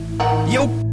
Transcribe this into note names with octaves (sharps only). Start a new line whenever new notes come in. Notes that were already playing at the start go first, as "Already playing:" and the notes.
D#3 D#4 F#5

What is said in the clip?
E eu